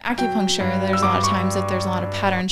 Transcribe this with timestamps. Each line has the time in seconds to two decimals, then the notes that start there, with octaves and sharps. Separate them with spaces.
0.18 F#3 G5
0.60 G2
0.93 E6
1.02 G2 D6
1.23 C#6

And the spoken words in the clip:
acupuncture, there's a lot of times if there's a lot of patterns